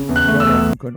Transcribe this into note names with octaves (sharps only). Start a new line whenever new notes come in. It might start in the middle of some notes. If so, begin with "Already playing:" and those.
Already playing: C#3
E2
F#6
A3
E6
E2